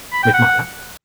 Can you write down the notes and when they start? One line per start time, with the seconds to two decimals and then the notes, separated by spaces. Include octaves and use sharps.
0.13 B5
0.23 G5
0.34 F#5